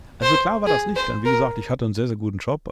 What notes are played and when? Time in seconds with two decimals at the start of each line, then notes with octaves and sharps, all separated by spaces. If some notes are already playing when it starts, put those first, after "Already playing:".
0.22 C5
0.66 G#4
0.96 C5
1.25 A#4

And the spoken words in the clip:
Also klar war das nicht, denn wie gesagt, ich hatte einen sehr, sehr guten Job.